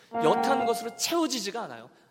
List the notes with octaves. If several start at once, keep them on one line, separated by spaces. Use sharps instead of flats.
A#3 F5
F#5
G5
G5
F5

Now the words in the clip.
여탄 것으로 채워지지가 않아요.